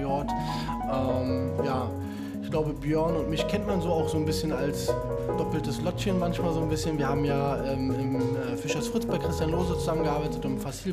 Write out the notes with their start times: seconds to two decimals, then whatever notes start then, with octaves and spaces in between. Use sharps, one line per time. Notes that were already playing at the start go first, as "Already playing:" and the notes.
Already playing: D#5 F#5
0.09 F#3 E5 G#5
0.23 A#3 F#5 A#5
0.38 D#3
0.48 G#5 B5
0.54 A#3
0.68 A#3 G#5 B5
0.80 F#5
0.84 A#3 C#5 E5
0.98 F#2
1.09 F#2 B4 D#5
1.28 F#2 A#4 C#5
1.43 D#3
1.58 A#3 G#4 B4
1.74 F#2
1.88 C#4
2.04 G#3
2.19 C#4
2.34 G#3
2.49 C#3
2.63 C#3
2.78 C#3
2.94 G#3
3.08 F#2 A#4 C#5
3.24 G#3
3.39 E3 B4 D#5
3.53 F#2
3.68 F#2 G#4 B4
3.83 E3 G#4
3.99 F#2 A#4
4.13 F#2
4.29 F#3 A#4
4.44 F#3
4.52 B4
4.59 F#3 A#4 C#5
4.74 B2
4.88 B2 B4 D#5
5.03 B2
5.09 A#4 C#5
5.19 B2
5.29 F#3 G#4 B4
5.49 A#2
5.64 A#3
5.79 A#2
5.94 A#2
6.08 A#3 A#4 C#5
6.24 A#2
6.38 C#4 G#4 B4
6.54 A#2
6.62 B4
6.68 F#2 A#4
6.84 E3 G#4
6.98 A#3 A#4
7.07 B4
7.14 F#2 A#4
7.28 A#3 G#4
7.44 E3
7.59 A#3 G#4
7.73 F#2
7.89 A#2 G#4
8.04 C#4
8.14 B4
8.19 A#2 A#4
8.34 C#4
8.49 C#4
8.64 C#4
8.69 B4
8.79 A#3 A#4
8.94 A#3
9.09 C#3 G#4 B4
9.24 E2 G#4 B4
9.38 C#3 A#4
9.53 E2 G#4 B4
9.69 C#3 A#4
9.84 E3
9.94 A#4
9.99 E3 G#4 B4
10.14 E3
10.29 B3
10.44 G#3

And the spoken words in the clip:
Jord. Ähm, ja, ich glaube, Björn und mich kennt man so auch so ein bisschen als doppeltes Lottchen manchmal so ein bisschen. Wir haben ja ähm, im äh, Fischers Fritz bei Christian Lose zusammengearbeitet und im Fassil